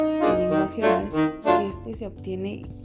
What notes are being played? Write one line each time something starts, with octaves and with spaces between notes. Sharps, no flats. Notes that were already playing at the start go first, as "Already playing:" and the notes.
Already playing: D#4
A#3 D4 F4 G#4
D#3
F#3 A3 D4 F4
D#3
F#3 A3 D4 F4